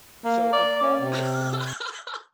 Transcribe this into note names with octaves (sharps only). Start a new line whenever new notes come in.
A#3
D5
C#4
C3